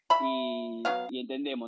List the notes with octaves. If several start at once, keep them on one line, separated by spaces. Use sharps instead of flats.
E5 B5
F#3 B3 F5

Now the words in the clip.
y, entendemos.